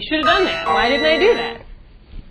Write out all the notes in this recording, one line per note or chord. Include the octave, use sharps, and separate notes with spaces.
E5 D#6 F#6 G6
A#3 G5 B5 C#6 B6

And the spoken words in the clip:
should have done that. Why didn't I do that?